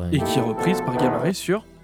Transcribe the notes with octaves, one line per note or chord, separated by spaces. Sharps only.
A3 A#3 D#4 E4 G4 A4
B1 B2 F3 A4
B1 E2 C3 D#3 E3 B3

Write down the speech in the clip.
euh, et qui est reprise par Gamaré sur